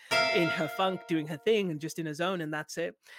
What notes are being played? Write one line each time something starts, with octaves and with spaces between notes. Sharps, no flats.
A#4 E5 F5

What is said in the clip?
in her funk, doing her thing, and just in her zone, and that's it.